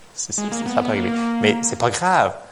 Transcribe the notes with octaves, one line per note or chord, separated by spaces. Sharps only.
G#3
A#3
B3
B3
A#3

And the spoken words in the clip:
Ça peut arriver. Mais c'est pas grave.